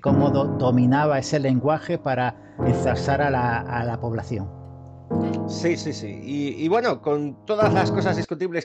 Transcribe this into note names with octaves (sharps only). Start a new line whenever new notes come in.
G#1 G2 E3 G#3 C4
F1 E2 C3 F3
G#2 E3 A#3
A#1 G#2 E3 G#3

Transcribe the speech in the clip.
cómo dominaba ese lenguaje para ensalzar a la, población. Sí, sí, sí. Y, bueno, con todas las cosas discutibles